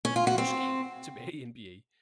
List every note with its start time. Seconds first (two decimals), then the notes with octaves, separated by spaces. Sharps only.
0.05 C#4
0.16 F4
0.27 F#4
0.38 C4